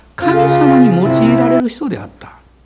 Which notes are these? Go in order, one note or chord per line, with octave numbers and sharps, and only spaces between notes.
C#3 F4
C3 E4